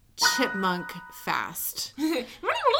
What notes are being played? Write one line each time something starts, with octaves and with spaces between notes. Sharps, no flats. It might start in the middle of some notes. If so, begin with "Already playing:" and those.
A#5 B5 D#6 F#6 A#6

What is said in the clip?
chipmunk fast.